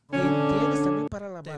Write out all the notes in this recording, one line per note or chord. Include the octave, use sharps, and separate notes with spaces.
D3 C#4 D4